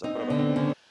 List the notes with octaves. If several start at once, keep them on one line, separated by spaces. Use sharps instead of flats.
C4 D#4
B3
D3
C4
D3 C#4